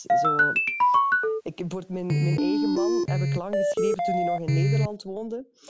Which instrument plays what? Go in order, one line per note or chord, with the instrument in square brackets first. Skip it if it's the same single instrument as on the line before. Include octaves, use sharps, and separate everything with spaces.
[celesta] F5
E6
F#6
E7
D7
B5
C#6
F#6
A4
[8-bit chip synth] D3
D4
F4
C#3
D5
A4
F5
C#3